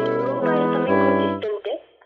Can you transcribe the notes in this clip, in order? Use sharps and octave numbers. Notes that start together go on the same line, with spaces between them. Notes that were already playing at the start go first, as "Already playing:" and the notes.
Already playing: B2 G3 C#4 E4
E3 G#3 B3
G2 G3 C#4 E4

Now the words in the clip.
Europa es también consistente